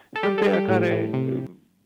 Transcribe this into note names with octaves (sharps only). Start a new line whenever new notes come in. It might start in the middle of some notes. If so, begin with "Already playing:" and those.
A4
G3 G4
A4
G3
G4
A2
A2
C3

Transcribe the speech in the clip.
sunt ei care uh,